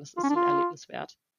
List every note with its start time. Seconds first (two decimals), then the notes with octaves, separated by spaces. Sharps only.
0.17 F4
0.23 C#4
0.29 D4
0.36 F4